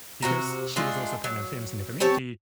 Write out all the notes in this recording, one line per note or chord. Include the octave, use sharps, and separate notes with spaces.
C3 F#4 A#5
G#3 A3 D4 F4
F#3
C4 G4 C#5 A5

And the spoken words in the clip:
because he was also kind of famous in the community,